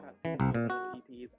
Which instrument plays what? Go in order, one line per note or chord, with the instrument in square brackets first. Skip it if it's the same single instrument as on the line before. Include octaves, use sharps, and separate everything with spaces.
[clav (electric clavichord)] E3
C2
A#2
F#4